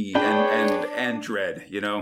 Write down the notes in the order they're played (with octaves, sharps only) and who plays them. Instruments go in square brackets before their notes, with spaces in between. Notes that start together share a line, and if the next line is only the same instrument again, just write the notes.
[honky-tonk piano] D4 [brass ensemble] G#4 C#5 [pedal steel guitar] B4 G5